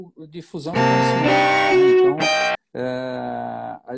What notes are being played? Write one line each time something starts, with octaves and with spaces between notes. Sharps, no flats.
C3 A#3 A5
D4 D#4 G4 C#6
F#4
B1 D#5 G5 G6